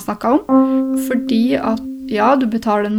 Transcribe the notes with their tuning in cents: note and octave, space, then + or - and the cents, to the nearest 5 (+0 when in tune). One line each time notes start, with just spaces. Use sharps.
C4 +20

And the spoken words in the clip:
har snakka om, fordi at ja, du betaler en